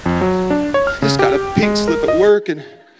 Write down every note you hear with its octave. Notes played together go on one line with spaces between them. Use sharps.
F2
F#3
D4
C#5
F6
C#3
G4
G#3
A#4
D#5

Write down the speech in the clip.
I just got a pink slip at work and